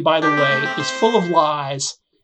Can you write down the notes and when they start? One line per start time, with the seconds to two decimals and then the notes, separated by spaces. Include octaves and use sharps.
0.22 D4 G4
0.37 C4
0.51 A3
0.66 C4
0.80 C5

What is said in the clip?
by the way, is full of lies,